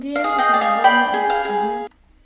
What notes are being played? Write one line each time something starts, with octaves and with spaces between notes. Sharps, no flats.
F5
G#4
D#5 G5
D5
F5 G#5
D5 G5 B5
G#4
F5
G#4